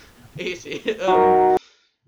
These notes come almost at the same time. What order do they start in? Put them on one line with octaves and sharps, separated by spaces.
F#3 D#4 A#4